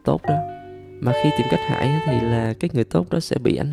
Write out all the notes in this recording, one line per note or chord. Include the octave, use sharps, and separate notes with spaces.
G2 F5
A4 D5
D#2 A2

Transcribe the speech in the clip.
tốt đó. Mà khi tìm cách hại á, thì là cái người tốt đó sẽ bị ảnh